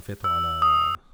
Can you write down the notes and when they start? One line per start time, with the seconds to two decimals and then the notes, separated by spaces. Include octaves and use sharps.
0.24 E6
0.62 D#6